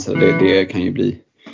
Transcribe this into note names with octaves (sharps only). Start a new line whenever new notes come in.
E3
F#3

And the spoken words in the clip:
Så det, det kan ju bli